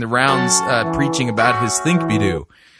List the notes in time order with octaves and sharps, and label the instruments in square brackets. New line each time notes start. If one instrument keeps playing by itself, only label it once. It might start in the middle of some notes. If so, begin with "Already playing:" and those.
[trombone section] F#3 [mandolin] C#4 A4 F#5 A5
[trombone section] E3
[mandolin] A3 C#4 F#4
[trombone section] E3